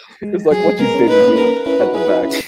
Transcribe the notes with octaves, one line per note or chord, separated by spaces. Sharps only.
G#3
F#3 G#4
G#3
G#3 B3 A#4
C#4
D#4 B4
A#3 C#4
A#4
C#4 E4 B4
D#4 F#4
E4 G#4 B4
D#4 F#4
C#4 E4